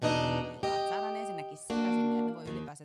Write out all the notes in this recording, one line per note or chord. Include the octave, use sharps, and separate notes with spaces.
E2 B2 D4 D#4 D#5
G4 D#5
A#3 D4 F#4
D#2 D#3